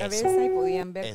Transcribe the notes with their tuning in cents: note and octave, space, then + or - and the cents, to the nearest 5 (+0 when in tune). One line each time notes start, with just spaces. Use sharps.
F#4 +25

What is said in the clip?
cabeza y podían ver Eso.